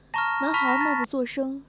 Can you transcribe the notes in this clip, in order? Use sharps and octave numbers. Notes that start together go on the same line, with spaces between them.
A5 A#5 C#6 F6 A#6
A5 B5 C#6 F6 B6
A#5 A#6
A5 A6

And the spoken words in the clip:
男孩默不作声。